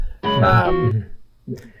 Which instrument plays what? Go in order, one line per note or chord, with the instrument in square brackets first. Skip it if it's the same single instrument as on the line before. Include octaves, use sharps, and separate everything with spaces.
[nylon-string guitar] F#2 C#3 G#3 [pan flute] B5
[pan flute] E6
[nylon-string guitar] F3 [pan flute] F#4